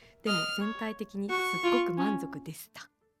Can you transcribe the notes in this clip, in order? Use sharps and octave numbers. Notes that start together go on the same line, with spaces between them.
D#5 F6
C#5
F#4 C#6
F4
C#4